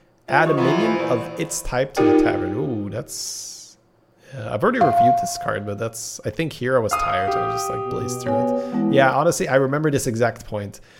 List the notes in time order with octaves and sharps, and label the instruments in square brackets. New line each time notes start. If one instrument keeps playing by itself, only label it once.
[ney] F4 [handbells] C5 D#5 E5
[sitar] F3 [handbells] G4 D#5 D#6 [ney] C#6
[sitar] E3 B3 [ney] F4 [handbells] F#5 A#5 B5
[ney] C5
[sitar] A#2 [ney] C5
[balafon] D#4 F4 G4 A#4 D5 G5
F5
[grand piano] F5 D#6
G4
[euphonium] B2
[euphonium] B3 [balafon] C#5 G#5
[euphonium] E3 [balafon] G#3 B3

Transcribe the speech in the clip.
Add a minion of its type to the tavern. Ooh, that's. I've already reviewed this card, but that's. I think here I was tired I was just like blazed through it. Yeah, honestly, I remember this exact point.